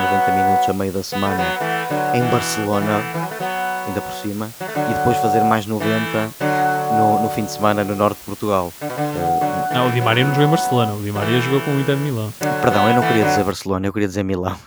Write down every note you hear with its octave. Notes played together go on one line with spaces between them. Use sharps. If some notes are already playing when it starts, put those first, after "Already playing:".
Already playing: F#3 B3
B3
A3
F#3 B3
E3 A3
D3 F#3
B2 E3
B3
E3 A3
E3
F#3
A3
F#3 B3
F#3
A3
D3 F#3
E3 A3
D3 F#3
D3
B2
D3
D3 F#3
E3 A3
F#3 B3
F#3
E3 A3
D3 F#3
F#3 B3
E3 A3
D3 F#3